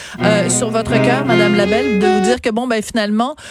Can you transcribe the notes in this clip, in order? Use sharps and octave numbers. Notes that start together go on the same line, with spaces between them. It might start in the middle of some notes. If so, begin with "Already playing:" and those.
B2 F3
G#3
C3 G#3 D#4
C3 F3 F4
F2 G#4
F#4